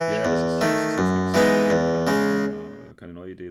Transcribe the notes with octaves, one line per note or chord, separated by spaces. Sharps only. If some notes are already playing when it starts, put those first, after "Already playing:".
Already playing: E3
E2
D#3 A3
F#2
E3 G#3 B3 D#4
E2
C#3 G#3